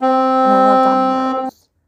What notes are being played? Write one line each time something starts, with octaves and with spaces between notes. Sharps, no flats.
C4